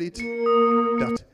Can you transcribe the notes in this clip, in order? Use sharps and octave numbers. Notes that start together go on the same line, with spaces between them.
A#3 C#7
D#6
C#7
C#7